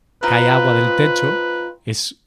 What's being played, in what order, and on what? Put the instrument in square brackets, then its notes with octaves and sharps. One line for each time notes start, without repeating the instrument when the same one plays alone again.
[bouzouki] C4 D#4 F4 [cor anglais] B4